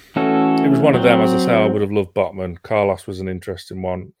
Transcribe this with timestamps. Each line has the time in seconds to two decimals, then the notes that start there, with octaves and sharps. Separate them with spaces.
0.16 E3 A3 C#4 F#4 A4
0.94 F#3 C4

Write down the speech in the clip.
it was one of them. As I say, I would have loved Botman. Carlos was an interesting one.